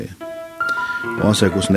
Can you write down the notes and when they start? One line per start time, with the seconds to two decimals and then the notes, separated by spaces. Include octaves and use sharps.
0.21 E4
0.60 F6
0.77 B5
1.03 A#2
1.18 E3
1.38 F1
1.52 E5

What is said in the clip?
og Och han säger hvordan